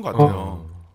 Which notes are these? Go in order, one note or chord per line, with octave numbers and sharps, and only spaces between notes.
D3